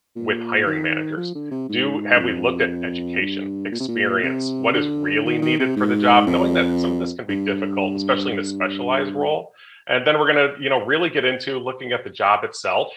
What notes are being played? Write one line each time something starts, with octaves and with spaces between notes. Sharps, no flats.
A#2
D#3
F3
D3
C3
G#2
G2
F2
G2
A#2
C3
A#2
C3
D3
D#3
D#3
C3
G#2
F2
G2
G2